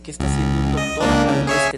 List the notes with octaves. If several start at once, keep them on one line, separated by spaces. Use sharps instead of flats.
C#2
D#5
C#2 A#3 D4
C#3
G#4 C#5 E5